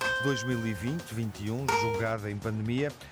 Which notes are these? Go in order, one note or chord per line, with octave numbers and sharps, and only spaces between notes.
C5
A#4